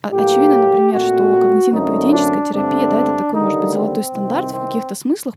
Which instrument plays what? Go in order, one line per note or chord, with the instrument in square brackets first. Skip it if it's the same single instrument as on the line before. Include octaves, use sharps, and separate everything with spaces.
[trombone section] A2 F#3 A#3 G4
A#2 A3 C4 F#4
F#2 D3 A3 C4 D#4
D4
G2 D3 A3 C4 D4
D#2 D3 G3 A#3 D#4
C4
C2 C3 D#3
C4